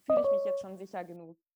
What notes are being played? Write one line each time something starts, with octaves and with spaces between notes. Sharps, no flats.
D#5
D5
C#5